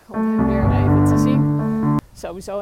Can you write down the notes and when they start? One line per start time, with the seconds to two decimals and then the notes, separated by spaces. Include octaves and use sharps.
0.14 A3
0.38 C2
0.62 G1
0.87 D3
1.11 A3
1.34 D3
1.59 A3
1.83 D3